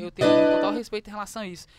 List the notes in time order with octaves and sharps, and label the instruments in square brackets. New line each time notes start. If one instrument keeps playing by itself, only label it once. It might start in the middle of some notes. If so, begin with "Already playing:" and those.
[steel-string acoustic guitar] D4 E4 B4 D5 D#5